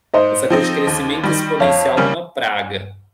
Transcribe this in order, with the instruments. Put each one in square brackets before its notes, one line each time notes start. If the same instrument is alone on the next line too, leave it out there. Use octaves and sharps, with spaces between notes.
[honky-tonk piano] G#2 [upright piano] C5 D#5
[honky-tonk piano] F3 C4 D#4
D#2
D#3 G3
[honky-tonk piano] F2 [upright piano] C#5 F5
[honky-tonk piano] C#3 G3 A#3 C#4